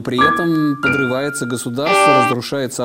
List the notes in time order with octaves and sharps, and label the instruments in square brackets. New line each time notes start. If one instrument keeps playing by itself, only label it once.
[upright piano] D6 G#6
F6 D7
[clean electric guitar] D4 [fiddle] G4